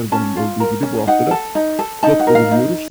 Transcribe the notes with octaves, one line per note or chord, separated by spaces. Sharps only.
C#4 A5
F4
A#4
C#4
D#4 F#5
A4
D#4
A4
D#4 A5
F#5
A#4
F5
D#4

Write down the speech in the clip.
her zaman olduğu gibi bu haftada dop dolu diyoruz.